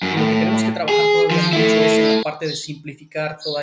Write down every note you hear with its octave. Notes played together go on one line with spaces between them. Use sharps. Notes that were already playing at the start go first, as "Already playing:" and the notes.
F#2
A2
G#4
F3
A3 E4